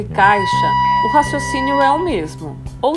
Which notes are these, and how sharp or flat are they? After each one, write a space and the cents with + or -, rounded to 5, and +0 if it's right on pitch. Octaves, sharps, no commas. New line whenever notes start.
B5 -20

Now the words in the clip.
e caixa, o raciocínio é o mesmo, ou